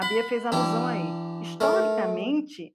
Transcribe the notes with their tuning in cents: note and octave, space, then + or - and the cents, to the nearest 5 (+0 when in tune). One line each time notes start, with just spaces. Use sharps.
F#5 -40 B5 +20
E3 +40 D4 +20 G4 -20
A3 -20 A#4 +0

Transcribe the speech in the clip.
a, Bia fez alusão aí. Historicamente,